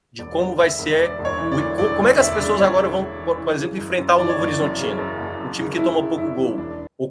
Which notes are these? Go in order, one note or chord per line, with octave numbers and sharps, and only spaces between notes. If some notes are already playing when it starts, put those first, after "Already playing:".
E1 D5
D2
D2 E5
E1
E1 D5
E1
C#5
E3
D5
D2
E1 D5
D2
E1 E5
D5
C#3
E1 C#5
C#3
C#3
E3
E3
C#3
F#2
F#2
E3 D5
C#5
F#1 D5
F#2
C#3
F#2
F#1
F#2
C#3
F#2 E4
C#3
F#2 E4
E3
E1 D4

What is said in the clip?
de como vai ser o, como é que as pessoas agora vão, por, exemplo, enfrentar o Novo Horizontino, um time que toma pouco gol, ou